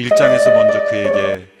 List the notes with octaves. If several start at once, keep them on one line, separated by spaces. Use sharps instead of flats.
D#5
D5
D#5
D5
C#5
D5